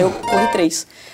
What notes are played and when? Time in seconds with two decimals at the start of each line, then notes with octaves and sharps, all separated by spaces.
0.23 A#5
0.28 F5
0.32 C5
0.37 D5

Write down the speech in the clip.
Eu corri três.